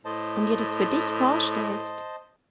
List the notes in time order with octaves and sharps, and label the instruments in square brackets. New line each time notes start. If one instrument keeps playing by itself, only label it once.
[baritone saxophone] A2 [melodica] C5 D#5 A5